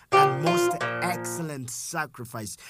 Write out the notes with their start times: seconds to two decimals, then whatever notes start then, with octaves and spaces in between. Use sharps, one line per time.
0.12 A#2 F3 G4
0.46 F4
0.81 A#2 F3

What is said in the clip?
a most excellent sacrifice.